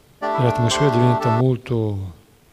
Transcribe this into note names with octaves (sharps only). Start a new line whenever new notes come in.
A3 D4 G4 D5
E4 E5
G4 G5
A3 D4 G4 C5 C6
A3 D4 G4 A4 A5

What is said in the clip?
e l'atmosfera diventa molto,